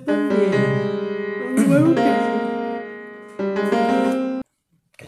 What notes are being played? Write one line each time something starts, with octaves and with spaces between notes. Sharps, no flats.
G#3
G3
G#3
C4
A#3
G#3
G3
G#3
A#3
C4
C4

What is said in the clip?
también. A huevo que sí. Qué